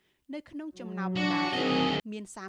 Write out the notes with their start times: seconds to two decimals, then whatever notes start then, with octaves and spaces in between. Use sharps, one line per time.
0.73 F#3
1.16 D4 F#4
1.53 D2 D#3 C4 G#4 D#5